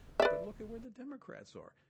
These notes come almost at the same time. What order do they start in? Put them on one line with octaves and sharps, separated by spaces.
E5 D5 B4